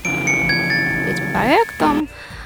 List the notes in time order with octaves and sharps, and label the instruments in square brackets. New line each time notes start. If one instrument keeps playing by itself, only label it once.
[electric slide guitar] F2 C#3 E3 [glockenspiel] D7
[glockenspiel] C#7
G#6
A6
[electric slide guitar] B2 G#3 B3 E4 G#4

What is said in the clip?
э, этим проектом,